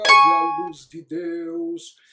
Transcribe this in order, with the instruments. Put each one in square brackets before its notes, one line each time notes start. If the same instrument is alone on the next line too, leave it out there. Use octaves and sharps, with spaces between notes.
[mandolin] G#5 C#6